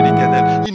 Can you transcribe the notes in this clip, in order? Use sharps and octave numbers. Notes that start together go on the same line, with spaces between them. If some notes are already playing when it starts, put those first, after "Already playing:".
Already playing: A2 E3 G#3 F#5